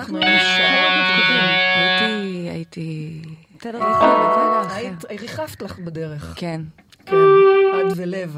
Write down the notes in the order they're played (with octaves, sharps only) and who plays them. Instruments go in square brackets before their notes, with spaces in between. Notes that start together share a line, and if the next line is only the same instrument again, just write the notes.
[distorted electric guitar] C#5 F#5
[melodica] F#4 E5
[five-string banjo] A3 D#4 B4
[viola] G4